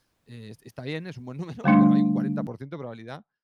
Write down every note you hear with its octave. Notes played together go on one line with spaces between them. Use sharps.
D3 G3 A3 D4